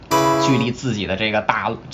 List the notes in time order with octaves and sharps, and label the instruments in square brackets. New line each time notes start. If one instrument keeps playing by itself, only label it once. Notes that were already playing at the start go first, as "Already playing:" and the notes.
[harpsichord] C#3 B4 D6 [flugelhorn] E4